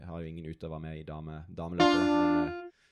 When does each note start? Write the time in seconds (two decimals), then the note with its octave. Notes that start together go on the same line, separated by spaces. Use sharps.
1.80 D4 F4